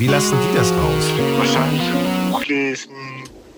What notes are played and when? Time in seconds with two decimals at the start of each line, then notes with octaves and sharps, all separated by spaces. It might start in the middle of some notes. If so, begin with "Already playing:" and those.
0.08 G#3 F#4
0.32 F#3 G#4
0.56 F3 F#4
0.82 D#3 A#4
1.00 G#4
1.19 C#3 A#3
1.38 B3
1.56 D#3 B3
1.80 F3
1.93 C#4
2.05 F#3